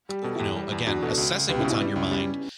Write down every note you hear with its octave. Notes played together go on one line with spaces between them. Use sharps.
G3 G4
B2 A4
E2 E4 G4
G3
E2
E2 D4 F#4
B2 F#4 A4
C#2
C#2
C#2 G4 B4
C#4 E4
B2
C#4 E4
G3 B3 D4
C#2 C#4
G3 C#4